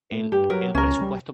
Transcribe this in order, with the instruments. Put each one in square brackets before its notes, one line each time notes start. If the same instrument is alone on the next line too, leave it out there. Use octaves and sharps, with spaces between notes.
[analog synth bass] A2
[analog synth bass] G2 [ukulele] G4
[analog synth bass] F#3 [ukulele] A#4 B4
[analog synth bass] C#2 [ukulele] C#4 A#4
[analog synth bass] G3